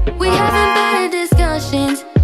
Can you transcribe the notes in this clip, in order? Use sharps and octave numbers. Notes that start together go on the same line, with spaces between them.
D#2 F#3 A#3
G#5 C6